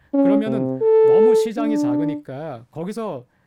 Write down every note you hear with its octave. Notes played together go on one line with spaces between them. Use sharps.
C#4
C3
A4
D4